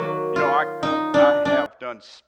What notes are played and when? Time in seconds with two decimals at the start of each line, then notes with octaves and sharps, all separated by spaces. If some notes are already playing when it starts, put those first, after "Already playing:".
Already playing: D#3 F#3 A#3 F#4
0.36 F4
0.83 D#4
1.14 D4
1.45 D4